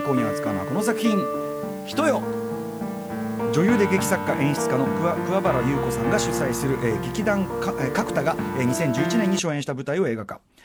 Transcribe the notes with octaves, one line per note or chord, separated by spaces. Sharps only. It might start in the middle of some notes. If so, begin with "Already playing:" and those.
Already playing: D4
D3
D3
A3
D4
D3
G3
A2
A#3
E3
G3
A2
A#3
G2
G2
E3
A#3
G2
F3
C2
A#3
A#2
F3
C2
F3
G2
A#3
D3
F3
G2
E4
F3